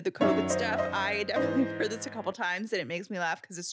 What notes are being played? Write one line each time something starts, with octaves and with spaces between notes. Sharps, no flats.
F#2 D#3 F#3 C#5 E5
C5 D#5
E5
C5 D#5
G#2 E3 C5 D#5